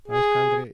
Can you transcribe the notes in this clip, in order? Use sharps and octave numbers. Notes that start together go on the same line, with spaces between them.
G#4